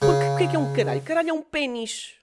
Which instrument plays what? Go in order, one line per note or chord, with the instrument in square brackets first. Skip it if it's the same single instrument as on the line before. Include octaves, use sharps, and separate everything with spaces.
[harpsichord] C#3